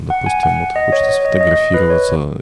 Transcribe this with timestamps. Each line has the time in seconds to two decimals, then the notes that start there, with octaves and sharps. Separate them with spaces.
0.10 F#5
0.26 G#5
0.43 F#5
0.76 D#5
0.92 C#5
1.09 C#5
1.25 D#5
1.41 D#5
1.74 B4
1.90 C#5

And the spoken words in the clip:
Допустим, вот хочется сфотографироваться.